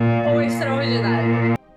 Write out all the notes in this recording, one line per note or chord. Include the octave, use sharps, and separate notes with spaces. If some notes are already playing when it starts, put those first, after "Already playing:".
Already playing: A#2
A#2